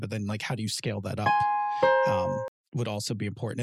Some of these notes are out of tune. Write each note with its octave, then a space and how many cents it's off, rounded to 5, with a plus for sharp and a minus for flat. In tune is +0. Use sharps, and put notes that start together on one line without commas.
G#5 +0 C6 +0
C5 +15 A#5 +25